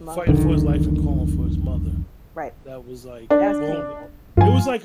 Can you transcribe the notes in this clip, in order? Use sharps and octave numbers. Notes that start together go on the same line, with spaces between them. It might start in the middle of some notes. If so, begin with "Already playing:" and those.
E1 B1 D3 D#3
D4
G2 F3 F4 G#5